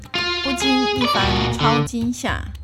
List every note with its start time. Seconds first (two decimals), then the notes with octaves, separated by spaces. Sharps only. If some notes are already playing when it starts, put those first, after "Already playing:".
0.15 F4
0.62 G#4
1.02 B4 D5
1.15 A#2 F#4
1.61 D3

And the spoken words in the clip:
不经一番超惊吓，